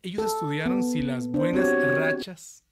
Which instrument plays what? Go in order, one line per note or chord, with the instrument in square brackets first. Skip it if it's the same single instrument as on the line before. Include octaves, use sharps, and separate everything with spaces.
[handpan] A4
B3
[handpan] D4 [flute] C5
[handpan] C4 F#4 G4 [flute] C#5